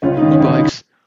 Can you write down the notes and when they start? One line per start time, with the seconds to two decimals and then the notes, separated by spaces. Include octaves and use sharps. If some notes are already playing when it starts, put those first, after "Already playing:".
0.02 C#2 C#4 F4
0.17 D#3 D#4
0.31 C#4
0.40 C#2 D#4